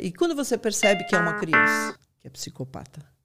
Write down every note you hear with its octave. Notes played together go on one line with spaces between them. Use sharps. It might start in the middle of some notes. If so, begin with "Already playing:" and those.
F5
G#3
A3 D4